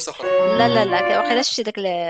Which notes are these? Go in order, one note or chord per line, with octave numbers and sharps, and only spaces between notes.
F#4 C#5
F#3
B2
F#4
F4 D5
F4
D4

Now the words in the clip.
لا لا لا واقيلا شفتي داك